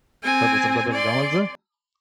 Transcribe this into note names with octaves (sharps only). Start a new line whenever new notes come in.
C4 G#5
D5 C6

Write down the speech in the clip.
חבר'ה צריך לדבר גם על זה